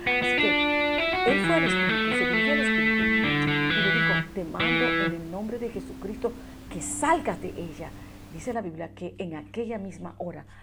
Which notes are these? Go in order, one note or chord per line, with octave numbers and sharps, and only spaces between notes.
B3
B3
D4
E4
F#4
G3
E3
F#3
A3
B3
A3
D3
D3
E3
E3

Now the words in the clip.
Así que él fue al espíritu, se dirigió al espíritu y le dijo, te mando en el nombre de Jesucristo que salgas de ella. Dice la Biblia que en aquella misma hora